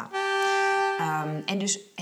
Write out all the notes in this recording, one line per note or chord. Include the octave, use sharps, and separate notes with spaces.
G4 A5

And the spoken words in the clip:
Um, en dus